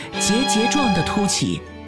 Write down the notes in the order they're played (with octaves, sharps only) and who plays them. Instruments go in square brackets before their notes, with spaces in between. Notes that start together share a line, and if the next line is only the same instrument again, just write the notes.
[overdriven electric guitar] G3 [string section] G#5